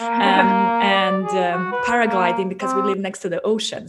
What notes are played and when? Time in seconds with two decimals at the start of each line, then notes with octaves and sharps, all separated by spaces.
0.01 A#3
0.90 D5
1.24 G#4
1.53 F#4
1.72 B4
2.04 A#3
2.62 C4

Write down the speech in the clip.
Um, and um, paragliding because we live next to the ocean.